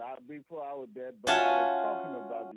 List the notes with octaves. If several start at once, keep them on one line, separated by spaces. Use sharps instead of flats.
C#4 F4 F#4 E5 G#5 A5